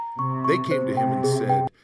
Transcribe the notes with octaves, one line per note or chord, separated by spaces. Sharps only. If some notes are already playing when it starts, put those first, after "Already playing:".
Already playing: A#5
C3 C#6
C#6
C3 C5
G5
G#4
G5